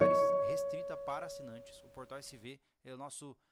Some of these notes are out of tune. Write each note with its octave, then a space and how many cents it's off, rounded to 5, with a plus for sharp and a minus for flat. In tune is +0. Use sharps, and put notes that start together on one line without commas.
C#5 +15